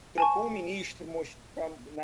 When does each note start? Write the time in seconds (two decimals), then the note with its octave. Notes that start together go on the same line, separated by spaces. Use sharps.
0.18 G#5 A5 C#6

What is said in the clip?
trocou um ministro, pra, na